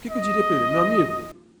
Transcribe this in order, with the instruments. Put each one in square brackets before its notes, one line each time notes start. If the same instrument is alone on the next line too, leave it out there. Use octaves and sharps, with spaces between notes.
[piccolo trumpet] D#5